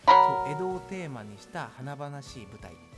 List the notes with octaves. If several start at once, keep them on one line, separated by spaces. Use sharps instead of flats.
F#3 A#4 B5